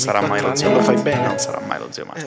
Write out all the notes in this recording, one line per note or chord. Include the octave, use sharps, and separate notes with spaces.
C#3
E3 G#3 A3
B2 E3
C#4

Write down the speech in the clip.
sarà mai lo zio Marti. lo fai bene. Non sarà mai lo zio Marti.